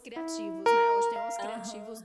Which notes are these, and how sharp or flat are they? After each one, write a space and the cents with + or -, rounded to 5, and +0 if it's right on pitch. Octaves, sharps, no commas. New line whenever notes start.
E4 -20
A#4 +0
F5 -25